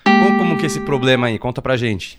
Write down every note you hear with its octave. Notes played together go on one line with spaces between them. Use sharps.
G#3 A#3 G4